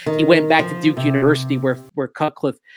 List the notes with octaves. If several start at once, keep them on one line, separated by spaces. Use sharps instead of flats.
D#3
F3
C3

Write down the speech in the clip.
he went back to Duke University, where where Cutcliffe